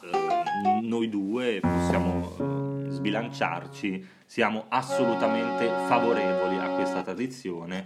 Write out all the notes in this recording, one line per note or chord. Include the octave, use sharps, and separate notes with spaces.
G4
F4
G#5
F#4
F2
C#3
F#3 C#4